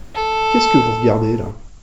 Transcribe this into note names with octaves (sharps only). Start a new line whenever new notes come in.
A4